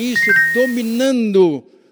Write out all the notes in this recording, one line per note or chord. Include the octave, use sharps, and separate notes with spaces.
A#6
C7
G6
A#6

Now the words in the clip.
isso dominando